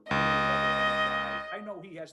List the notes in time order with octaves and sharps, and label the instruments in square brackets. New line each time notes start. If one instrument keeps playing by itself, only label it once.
[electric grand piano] C#2 [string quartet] D#5